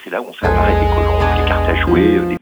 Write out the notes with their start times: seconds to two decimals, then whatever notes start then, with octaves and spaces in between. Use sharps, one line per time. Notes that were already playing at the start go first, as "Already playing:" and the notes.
0.43 A#1 E2 G#3 G#4 A4 B4
1.20 B3 D4 G#4
1.87 F3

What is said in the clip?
C'est là où on fait apparaître des colombes ou les cartes à jouer euh, des